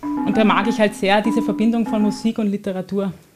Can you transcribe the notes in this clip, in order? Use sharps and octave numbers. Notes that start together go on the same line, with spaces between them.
D4
C4
C4
A#3
C4
C4
D4
C4
C4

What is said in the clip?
Und da mag ich halt sehr diese Verbindung von Musik und Literatur.